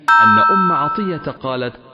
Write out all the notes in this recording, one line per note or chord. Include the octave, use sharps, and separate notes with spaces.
A#5 E6 G6